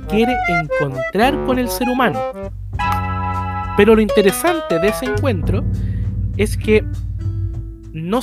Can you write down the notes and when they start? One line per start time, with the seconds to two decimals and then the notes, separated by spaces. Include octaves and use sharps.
0.06 D#3
0.21 F#5
0.43 F5
0.71 C5
0.86 G2
0.97 E5
1.17 D2
1.61 F#3
1.82 G#5
1.99 D3
2.12 C4
2.33 G3
2.79 F#2 G#5 B5 E6
4.09 C#5
4.29 B3
4.47 D#4
4.70 E5
4.88 E3
5.06 G#3
5.43 A1 F#2